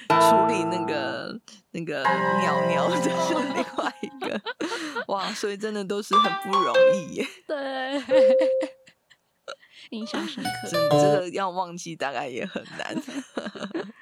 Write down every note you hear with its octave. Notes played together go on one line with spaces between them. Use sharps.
A2 E3 A#4 A5
C3 F3 G3 C5 G#5 A#5 B5
D6
G4
C#6
C5
C5
F#5
D5
D3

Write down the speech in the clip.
处理那个那个尿尿的是另外一个，哦、 哇，所以真的都是很不容易耶。对。印象深刻， 真这个要忘记大概也很难。